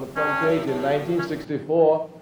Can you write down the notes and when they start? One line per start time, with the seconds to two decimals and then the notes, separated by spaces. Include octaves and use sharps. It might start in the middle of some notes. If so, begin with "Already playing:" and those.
0.16 G2 C#4
0.42 F#2
0.67 F#2
1.19 C#4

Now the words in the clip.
the front page in 1964